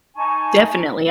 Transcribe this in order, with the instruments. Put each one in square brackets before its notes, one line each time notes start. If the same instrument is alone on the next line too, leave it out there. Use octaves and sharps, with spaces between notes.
[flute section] D#4 G#5 A5 C#6